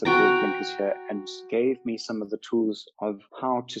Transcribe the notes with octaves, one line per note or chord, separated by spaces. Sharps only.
F#4 G5 A#5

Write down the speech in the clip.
that there was blinkers here and gave me some of the tools of how to